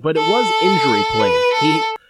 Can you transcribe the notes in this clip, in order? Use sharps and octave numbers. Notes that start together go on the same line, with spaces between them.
A4
B4
A4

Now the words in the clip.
but it was injury plagued. He